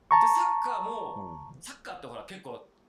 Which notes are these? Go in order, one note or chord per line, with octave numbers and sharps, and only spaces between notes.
A5 A#5 C#6